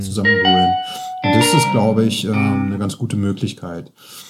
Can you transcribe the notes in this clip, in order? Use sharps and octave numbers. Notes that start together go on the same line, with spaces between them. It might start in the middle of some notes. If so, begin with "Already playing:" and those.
A#4
F#5
D4
A#4
C2
C3